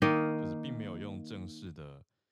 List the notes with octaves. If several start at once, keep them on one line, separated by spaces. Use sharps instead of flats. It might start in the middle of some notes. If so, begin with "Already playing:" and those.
D#3 A#3 D#5